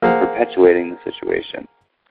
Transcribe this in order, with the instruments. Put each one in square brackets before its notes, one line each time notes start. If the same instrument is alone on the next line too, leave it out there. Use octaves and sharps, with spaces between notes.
[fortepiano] A#3 G#4 C5 F5 F#5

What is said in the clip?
perpetuating the situation.